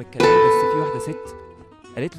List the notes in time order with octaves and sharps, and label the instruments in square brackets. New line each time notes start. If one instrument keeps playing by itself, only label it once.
[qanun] A4 B4